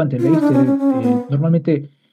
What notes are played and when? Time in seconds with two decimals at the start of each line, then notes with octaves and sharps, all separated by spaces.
0.20 F4
0.26 E4
0.34 D#4
0.41 D4
0.53 C#4
0.66 C#4
0.79 C#4
0.90 C4
1.03 B3